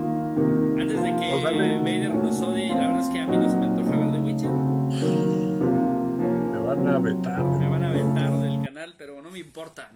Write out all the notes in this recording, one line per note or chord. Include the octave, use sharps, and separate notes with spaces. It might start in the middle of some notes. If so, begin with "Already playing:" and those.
Already playing: D#3 A#3 F4
C3 D#3 A#3
F3 A#3 F4
D#3 A3 D#4 F#4
A#2 A3 C#4 F#4
F3 C4 F4
A#2 F#3 C4 D#4 F#4
C#3 A3 D#4
C#3 A3 C4 F#4
D#3 F#3 A#3
C3 F3 A#3 F4
F3 A#3 C#4
C3 F#3 C4
F#2 C#3 F3
C#3 A3 C#4